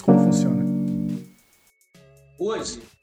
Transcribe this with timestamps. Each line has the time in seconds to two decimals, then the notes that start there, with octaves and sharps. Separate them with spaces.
0.08 C#3 F#3 A#3 D4